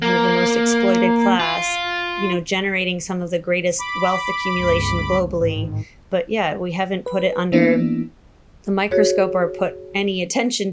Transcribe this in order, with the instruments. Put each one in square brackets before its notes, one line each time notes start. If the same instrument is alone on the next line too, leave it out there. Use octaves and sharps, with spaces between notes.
[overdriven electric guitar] A#3
F4
[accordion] B5 D6
[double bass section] G1 C#2 G2
G#1 A2 D#3
[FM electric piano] B4
E3 A#3 B3 D4 E4
[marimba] F#4 G#4 C#5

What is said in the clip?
kind of the most exploited class you know, generating some of the greatest wealth accumulation globally. But yeah, we haven't put it under the microscope or put any attention